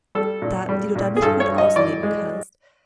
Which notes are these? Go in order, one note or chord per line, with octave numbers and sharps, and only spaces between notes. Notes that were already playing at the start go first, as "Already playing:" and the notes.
G3 A4
A#2
G3
A#2
G#4
G2 A4
C#5
G2
D#5
E3 D5
G#3